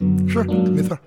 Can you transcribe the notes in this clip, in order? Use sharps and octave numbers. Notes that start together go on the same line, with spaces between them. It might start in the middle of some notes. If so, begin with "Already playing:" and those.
Already playing: F#2 D3 F#3 B3
G#2 F#3 A#3 D4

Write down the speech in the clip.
是没错儿。